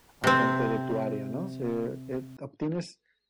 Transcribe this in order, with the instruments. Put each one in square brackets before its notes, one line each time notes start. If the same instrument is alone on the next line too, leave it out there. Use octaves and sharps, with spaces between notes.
[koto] C3 C4